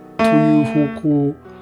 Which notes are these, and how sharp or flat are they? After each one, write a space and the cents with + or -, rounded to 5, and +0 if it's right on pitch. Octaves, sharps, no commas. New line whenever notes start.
A3 +35